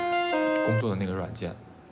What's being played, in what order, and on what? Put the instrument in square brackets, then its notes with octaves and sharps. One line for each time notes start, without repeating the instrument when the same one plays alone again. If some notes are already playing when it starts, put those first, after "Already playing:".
Already playing: [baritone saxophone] F4
[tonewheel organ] F5
[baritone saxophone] D#4 [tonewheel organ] C5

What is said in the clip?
工作的那个软件。